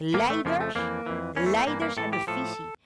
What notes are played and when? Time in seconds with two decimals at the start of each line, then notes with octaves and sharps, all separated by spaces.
0.14 A2 E3 A#3
0.30 A3
0.45 F2 C#3 F3 A#3
0.61 A3
0.75 F2 E3 A#3
1.06 F2 E3
1.36 E2 E3 C#4
1.46 A3
1.56 A3
1.67 G2 E3 A#3
1.82 A#3
1.97 A2 E3 A4
2.13 G4
2.27 A2 F3 A4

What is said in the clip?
Leiders Leiders hebben visie.